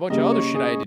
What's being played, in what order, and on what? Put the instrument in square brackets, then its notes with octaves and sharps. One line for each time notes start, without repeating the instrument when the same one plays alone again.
[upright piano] C#3 G3 A#3 [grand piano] D#5
[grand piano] C#5
G#4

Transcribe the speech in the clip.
bunch of other shit I had to